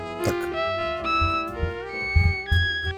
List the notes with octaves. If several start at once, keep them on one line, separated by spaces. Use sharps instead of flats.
F4
E5
E6
A#4
C#7
G#6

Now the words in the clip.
Tak.